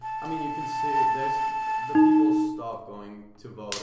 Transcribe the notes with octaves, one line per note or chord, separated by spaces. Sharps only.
A5
D#4